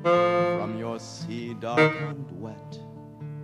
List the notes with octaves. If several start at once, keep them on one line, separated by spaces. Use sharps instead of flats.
F3
D#3